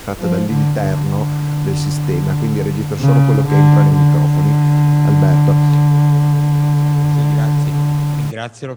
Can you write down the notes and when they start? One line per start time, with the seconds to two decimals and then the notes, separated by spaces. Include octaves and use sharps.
0.19 F3
0.50 D3
0.81 D3
3.00 C#3
3.47 D3
3.94 D3
7.70 D3